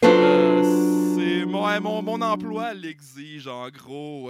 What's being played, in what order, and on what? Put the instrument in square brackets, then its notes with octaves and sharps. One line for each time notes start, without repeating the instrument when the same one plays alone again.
[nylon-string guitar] F#3 D4 F4 A4 B4 C5